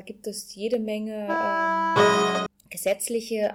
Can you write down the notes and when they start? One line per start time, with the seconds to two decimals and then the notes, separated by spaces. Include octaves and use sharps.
1.28 E4
1.96 F#3 G#3 C#4 D#5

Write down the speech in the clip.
gibt es jede Menge ähm, gesetzliche